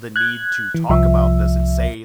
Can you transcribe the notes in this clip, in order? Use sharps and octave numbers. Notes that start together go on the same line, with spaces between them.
F#6 G#6
E3
C2 F3 E5